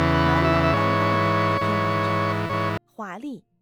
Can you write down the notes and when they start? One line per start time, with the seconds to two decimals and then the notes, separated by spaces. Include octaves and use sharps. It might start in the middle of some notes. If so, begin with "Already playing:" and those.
Already playing: E2 C#3 E3
0.14 B4
0.44 E5
0.63 E5
0.73 G#2 E3 C#5
1.61 G#2 E3
2.49 G#2 E3 C#5